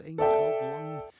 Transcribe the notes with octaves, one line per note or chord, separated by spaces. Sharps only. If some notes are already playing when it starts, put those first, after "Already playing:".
A4 D5 E5 G5